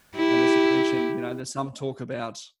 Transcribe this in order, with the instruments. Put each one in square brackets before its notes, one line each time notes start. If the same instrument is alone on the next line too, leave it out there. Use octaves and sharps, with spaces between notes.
[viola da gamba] E4 G4